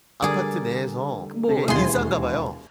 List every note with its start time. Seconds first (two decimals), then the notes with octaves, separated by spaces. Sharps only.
0.22 D3 G3 G#4 A#4 D5
1.48 C3
1.68 E1 D#2 E4 G#4 C6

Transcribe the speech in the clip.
아파트 내에서 뭐, 되게 예. 인싸인가 봐요.